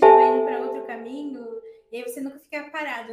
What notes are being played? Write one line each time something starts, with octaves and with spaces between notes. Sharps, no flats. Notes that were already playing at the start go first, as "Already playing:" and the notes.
G4 A4 C5 E5 G#5 A5